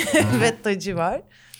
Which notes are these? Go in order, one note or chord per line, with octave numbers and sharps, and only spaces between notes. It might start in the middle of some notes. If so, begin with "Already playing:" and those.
G#2
B2
D#3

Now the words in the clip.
ve tacı var.